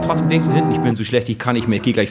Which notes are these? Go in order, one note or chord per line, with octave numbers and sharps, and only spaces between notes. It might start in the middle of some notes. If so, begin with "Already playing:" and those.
Already playing: E2 D#5
D#3
D#3 G4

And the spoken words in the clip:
Trotzdem denkst du hinten, ich bin so schlecht, ich kann nicht mehr, ich geh gleich